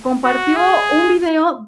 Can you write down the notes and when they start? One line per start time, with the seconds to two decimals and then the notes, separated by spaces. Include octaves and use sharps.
0.25 F#4
0.56 G#4